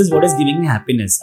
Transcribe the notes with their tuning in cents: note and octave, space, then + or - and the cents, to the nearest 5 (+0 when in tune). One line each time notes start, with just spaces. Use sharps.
G4 -10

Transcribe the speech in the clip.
is what is giving me happiness